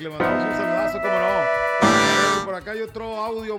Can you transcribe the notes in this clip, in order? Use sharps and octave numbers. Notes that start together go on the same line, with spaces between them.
F3 B3 D#4 E5 F#5
B4 D5
A2 D3 E3 G3 A#3 D6